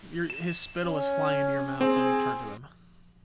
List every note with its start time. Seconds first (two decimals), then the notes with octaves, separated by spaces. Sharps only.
0.30 E7
0.84 C#4
1.81 C4 G#4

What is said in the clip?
Your his spittle was flying into your mouth when you turned to him.